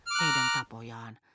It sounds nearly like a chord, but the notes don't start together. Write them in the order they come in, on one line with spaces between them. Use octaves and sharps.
F6 D6 F#6 A#5